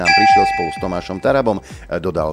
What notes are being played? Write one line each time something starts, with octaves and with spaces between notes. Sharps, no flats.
G5 G#6 B6 D7 E7